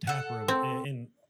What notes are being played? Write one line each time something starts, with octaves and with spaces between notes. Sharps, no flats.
A4 F#5
C4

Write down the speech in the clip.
tap room and